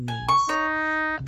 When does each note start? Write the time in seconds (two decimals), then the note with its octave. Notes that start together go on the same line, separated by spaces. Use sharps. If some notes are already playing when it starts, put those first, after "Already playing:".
0.08 G#5
0.28 C#6
0.49 D#4 C#5